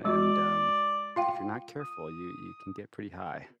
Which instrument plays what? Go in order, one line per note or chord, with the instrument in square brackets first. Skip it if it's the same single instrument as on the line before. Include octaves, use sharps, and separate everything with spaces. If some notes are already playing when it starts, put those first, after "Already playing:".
[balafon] G#3 F#4 [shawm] D5
[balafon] F4 F5 G5
[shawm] D#6